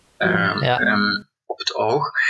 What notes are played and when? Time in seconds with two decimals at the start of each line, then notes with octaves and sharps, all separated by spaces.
0.21 A2 F3 G3 F#4
0.44 E6 F6 A6
0.79 B2 G#3